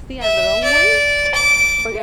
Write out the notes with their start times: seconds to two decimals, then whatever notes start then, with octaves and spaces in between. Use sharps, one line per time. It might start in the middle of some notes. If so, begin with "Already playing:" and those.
0.22 E5
0.63 D5
1.35 D6